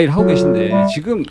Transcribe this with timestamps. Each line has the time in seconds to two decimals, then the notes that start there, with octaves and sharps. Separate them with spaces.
0.19 F#3 F4 A4 C#5
0.71 G3 E5